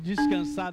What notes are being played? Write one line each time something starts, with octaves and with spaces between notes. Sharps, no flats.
D4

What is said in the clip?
descansar